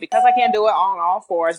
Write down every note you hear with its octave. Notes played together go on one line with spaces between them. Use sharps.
F#5